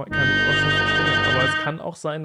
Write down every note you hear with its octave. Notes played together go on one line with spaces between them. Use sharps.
G1 D#4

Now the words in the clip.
man, kann ich auch schon verstehen. Aber es kann auch sein,